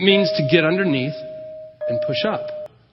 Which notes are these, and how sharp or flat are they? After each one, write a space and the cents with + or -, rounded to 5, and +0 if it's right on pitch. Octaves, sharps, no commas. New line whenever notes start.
D#5 +10
D#5 -40